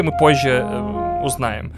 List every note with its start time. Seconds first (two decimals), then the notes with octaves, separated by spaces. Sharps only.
0.11 F5
0.49 G#3
0.93 F4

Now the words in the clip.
мы позже э, узнаем.